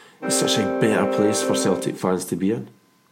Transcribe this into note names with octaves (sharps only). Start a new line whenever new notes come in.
D#3 G3 A3 C4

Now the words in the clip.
it's such a better place for Celtic fans to be in